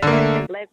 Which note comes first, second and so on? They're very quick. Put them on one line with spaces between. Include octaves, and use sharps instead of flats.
D3 A#3 A3